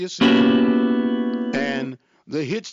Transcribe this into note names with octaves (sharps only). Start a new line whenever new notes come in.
A#3 B3 C#4 E4 F#4 G4